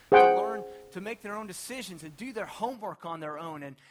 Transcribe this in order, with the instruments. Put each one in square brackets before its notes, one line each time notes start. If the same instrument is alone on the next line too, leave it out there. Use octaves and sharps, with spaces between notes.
[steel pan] G#4 C5 F#5 G5